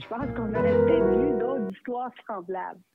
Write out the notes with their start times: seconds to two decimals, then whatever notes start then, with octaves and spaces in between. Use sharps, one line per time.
0.21 B1 A#2 A#3
0.55 F#2 E3 G#3 B3 B4
0.72 A#4
0.89 A#1 A#2 F#3 E4
1.01 F#4